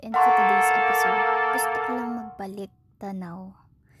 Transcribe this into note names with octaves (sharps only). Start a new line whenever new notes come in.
A#3 A4 F#5 C6 C#6